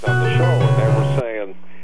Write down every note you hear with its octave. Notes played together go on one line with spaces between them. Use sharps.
B2 F#4
A4
B2
B4
C#2 C#5
C#2